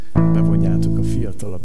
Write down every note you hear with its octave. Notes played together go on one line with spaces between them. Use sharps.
A1 E3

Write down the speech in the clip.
bevonjátok a fiatalabb